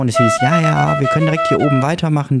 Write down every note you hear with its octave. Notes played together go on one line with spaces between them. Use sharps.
E5
F#5
E5
E5
F#5
E5
E5
C#5
E5
F#5
E5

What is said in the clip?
und es hieß, ja, ja, wir können direkt hier oben weitermachen.